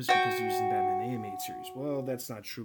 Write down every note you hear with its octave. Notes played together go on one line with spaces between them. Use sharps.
F#4 G5